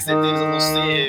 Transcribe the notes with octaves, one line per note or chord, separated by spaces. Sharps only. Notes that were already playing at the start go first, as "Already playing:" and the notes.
D#3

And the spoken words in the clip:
certeza, não sei,